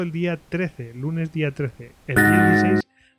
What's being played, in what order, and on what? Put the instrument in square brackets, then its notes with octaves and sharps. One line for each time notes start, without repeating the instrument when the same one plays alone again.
[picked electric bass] G#2 [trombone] F#4 [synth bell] F#6 A6 A#6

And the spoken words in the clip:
el día 13, lunes día 13. El día 16,